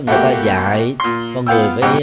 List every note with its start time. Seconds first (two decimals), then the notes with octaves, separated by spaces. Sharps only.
0.07 B2 A3 A#3 F#4 G4
1.00 A#2 C6
1.47 B3 F4 G5 E6
1.82 G#2 B2 G4